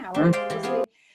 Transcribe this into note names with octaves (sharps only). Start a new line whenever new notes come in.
G4 C5 E5
G#3 G4 G#4 D5 F5 G5
E3 G4
B3 C4 F4 G4 G#4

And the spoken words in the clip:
A hora que você